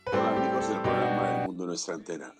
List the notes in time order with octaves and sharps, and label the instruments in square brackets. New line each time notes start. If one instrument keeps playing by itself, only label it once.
[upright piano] B4
A2 G3 C4 A4
G4
A4
B2 G3 D4 G4
F#4
G4